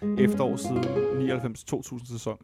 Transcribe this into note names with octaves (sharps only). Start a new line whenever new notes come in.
G#3
G#3
C#4
F4
F4
C#5
G#4
F4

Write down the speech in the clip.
efterår siden 99-2000 sæson.